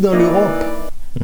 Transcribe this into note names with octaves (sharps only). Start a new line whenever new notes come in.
E3 A#3 D#4 D5